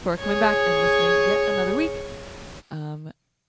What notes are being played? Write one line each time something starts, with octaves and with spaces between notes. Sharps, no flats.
G#4 C#5